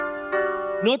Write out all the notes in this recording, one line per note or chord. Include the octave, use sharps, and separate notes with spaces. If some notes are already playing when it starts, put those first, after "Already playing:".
Already playing: G3 D4 F4
G3 F#4